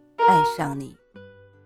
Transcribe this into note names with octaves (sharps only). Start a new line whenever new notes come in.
A#4